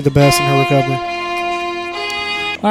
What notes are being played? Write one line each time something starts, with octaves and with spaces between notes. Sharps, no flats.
F4
F4
F4
G#4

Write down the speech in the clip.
the best in her recovery. All